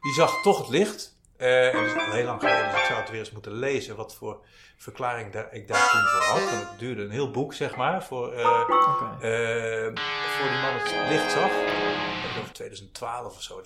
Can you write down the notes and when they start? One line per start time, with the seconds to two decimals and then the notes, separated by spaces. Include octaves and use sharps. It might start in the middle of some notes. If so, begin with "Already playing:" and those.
0.03 C6
1.74 D#4 C5 C#6
1.96 E4 D6
2.43 D4 G4 C5 E5 G5 G#5
2.74 C5 F5 G5 A5 C#6 D6
5.73 B3 C#4 F5
5.88 E6 F6
6.05 D5 E6
6.21 D#5 C6
6.34 G3
6.47 F4
7.73 F#5
8.44 B4 A#5 D#6
8.69 F4 B4 G5 C#6 E6
9.97 D3 G#4
10.87 E2 G#2 G5
11.68 B2 F3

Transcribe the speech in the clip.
Die zag toch het licht. Eh, en dat is al heel lang geleden, dus ik zou het weer eens moeten lezen wat voor verklaring daar, ik daar toen voor had. Want het duurde een heel boek, zeg maar, voor, eh, Oké. eh, voor die man het licht zag. We hebben het over 2012 of zo.